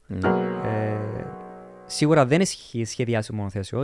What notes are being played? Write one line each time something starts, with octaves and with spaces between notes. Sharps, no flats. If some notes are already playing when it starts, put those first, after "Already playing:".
B1 B2 F#3 A#3 G#4 F6